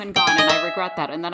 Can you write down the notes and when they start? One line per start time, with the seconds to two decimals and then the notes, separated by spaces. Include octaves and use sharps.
0.16 G5
0.27 G#5
0.38 D#5
0.49 E5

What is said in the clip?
and gone, and I regret that. And then